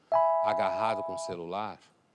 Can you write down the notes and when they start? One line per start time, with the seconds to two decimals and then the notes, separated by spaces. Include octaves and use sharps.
0.12 E5 G#5 B5